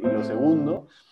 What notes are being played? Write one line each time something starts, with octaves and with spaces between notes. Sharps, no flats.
A2 A3 C4 C5